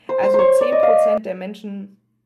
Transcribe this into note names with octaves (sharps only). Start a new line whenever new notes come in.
C5
C5
C5 C#5
D5
D#5
F5